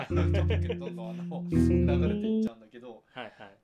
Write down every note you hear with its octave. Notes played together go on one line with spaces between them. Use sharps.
F2 D3 F3
E2 B2 E3
F3
F3
G#3
A3